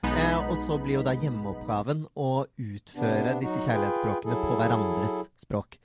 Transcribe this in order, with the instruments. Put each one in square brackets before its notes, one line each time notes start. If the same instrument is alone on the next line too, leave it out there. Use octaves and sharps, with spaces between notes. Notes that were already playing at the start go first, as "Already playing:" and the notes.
[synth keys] B1 G#3 B3 D#4 B5
[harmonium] C3 B3 D4
F#3 D#4 F#4
F4 G#4 B4 G5
F#3 E4 G#4 A4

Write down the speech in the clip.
Eh, og så blir jo da hjemmeoppgaven å utføre disse kjærlighetsspråkene på hverandres språk.